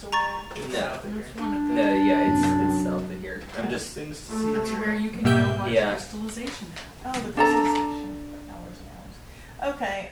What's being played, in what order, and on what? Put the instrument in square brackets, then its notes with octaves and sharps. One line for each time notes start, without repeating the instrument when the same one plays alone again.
[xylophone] A#5 C#6 A6
[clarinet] D4
[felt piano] F#2 C3 F#3
[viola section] A3
[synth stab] G#2 B2 A#3 G4 E5 G6
[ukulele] D4 A4 A#5